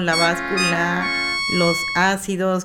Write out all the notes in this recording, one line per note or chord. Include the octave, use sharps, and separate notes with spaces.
A3 C#4 F4 C#6
D#6
C#6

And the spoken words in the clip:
la báscula, los ácidos,